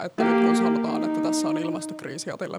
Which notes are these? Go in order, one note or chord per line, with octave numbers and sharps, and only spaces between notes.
A#3 G4
D#4